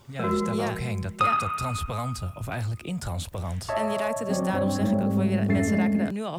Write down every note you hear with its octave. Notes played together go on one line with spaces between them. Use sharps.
F3 G#3 F#4 A#4
D#6
C#5 D#5 E5 A5 C#6
F#3 C4 C#5 D5
G2 C4 C#5
G#2 G3 A3
F2 A3 C#4 A6 C7
G#3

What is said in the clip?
Juist, daar ja. wou ik heen. Dat, dat, dat transparante, of eigenlijk intransparant. En je raakt er dus, daarom zeg ik ook, van, mensen raken er nu al